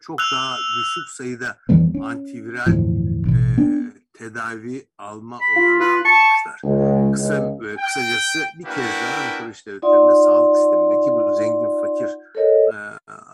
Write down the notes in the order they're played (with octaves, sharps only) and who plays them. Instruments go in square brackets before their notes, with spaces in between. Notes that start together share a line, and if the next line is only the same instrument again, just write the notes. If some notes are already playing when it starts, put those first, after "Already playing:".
[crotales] E6 F#6 F7
[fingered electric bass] F2 E3 G3 B3
C#4
G1 E2 A2 F3
A1 B2
B3 D4
[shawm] B5
[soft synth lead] F4
[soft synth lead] F4 [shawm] B4
[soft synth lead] A5 [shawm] C#6
[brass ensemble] C#2
C#2
[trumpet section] G5
A#3 D4 E4 F#4 B4 G5
[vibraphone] D#4 F4 D5 E5 F#5 C6
A4 A#4 C#5 D#5